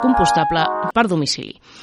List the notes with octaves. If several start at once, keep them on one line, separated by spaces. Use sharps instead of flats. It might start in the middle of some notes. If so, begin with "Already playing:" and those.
Already playing: A#3 D4 F4
G#5
G#3 D#4 F#4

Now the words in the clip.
compostable per domicili.